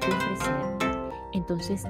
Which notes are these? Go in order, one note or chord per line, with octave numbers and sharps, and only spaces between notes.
C3 C5
B4
C5
F3 C4
C3 A4